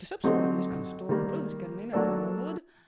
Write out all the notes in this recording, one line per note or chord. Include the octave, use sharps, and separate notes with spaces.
D3 F#3 C4 D#4 G4
D#3 G3 A#3
F#3 A#3 D4 A4